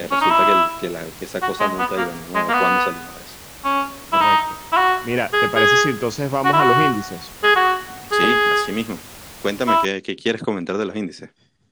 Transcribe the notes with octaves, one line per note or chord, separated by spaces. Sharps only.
C#4
D#4
E4
F#4
G#3
B3
A#3
G#3
A#3
B3
C#4
E4
D#4
E4
F#4
G#4
G#4
F#4
E4
F#4
G#4
F#4
G#4
E4